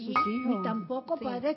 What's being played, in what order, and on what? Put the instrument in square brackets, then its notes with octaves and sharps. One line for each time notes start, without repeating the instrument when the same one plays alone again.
[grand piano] D#6 C#7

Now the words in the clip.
sus hijos. Y tampoco padres